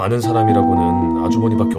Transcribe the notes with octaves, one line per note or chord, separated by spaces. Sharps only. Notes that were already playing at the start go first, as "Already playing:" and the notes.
E4 G5
G5
B3 G5
G5
B3 A#5
E4
A#3
A#3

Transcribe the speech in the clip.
아는 사람이라고는 아주머니밖에